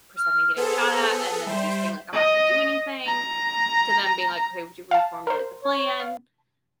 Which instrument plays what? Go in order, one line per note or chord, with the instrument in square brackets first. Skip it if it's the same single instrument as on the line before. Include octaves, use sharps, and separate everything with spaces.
[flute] F6
[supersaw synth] B3 G#4 A4 [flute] C5
[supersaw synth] G3 C5 [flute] E5
[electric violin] D#5
A#5
[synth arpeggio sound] F5 A5
A#4 C5
[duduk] C#5
[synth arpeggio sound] F5